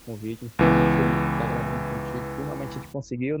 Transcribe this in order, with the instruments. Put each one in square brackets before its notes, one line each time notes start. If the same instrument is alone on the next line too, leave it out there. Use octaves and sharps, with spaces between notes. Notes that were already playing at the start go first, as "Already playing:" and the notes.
[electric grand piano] C#2 E3 B3